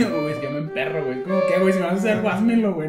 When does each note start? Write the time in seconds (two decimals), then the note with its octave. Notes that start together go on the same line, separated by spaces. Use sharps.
0.11 D5
0.68 G4
1.28 C#5 D5
1.85 F#3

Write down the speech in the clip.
Güey, es que yo me emperro, güey. Como que, güey, si me vas a hacer algo, házmelo, güey.